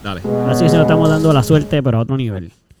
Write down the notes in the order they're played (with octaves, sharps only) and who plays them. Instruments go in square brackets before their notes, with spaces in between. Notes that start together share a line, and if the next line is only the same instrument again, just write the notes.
[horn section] B2 [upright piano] G#3
[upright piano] C#4
G#3
G#3